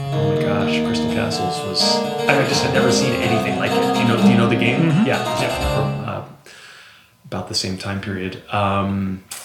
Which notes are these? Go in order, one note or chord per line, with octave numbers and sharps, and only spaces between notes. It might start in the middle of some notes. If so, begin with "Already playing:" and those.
Already playing: C#3
D#2
D#2
D#2
D#2
E3
D3
D3
D3 G#3 A#3
D3
A#3
D3 A3 B3
C#4
F2 A#3 C4
F2 G#3 A#3
D4
F2 C#4
C4
C2 A3 B3
B2
B3
C2 A#3 C4
B3 C#4
B2 G#3 A#3
G#3
C2 G3 A3
C2
B2
B2
B2 A3 B3
D#4 F4
B2 D4 E4
C4 D4
C#2 C4 D4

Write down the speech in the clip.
Oh my gosh, Crystal Castles was. I, mean, I just had never seen anything like it. Do you know? Do you know the game? Yeah, because Yeah. we're uh, about the same time period. Um,